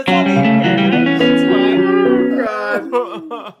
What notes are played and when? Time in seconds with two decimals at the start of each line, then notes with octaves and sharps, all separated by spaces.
0.07 F#3 C#4
0.26 G3
0.36 C#3
0.45 A3
0.64 E3 F#3
0.78 G3
0.92 E3 B3
1.06 C#4
1.20 B3 C#4
1.48 F#3
1.77 F#3
2.05 B3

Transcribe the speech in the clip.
It's all the UK, right? It's fine. Oh god.